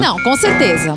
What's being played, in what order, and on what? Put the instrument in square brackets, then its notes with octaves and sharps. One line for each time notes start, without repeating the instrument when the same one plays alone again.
[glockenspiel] F6 C#7 D7
[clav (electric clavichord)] B1 E2 B2 [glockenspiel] G#6 C7
[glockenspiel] D#7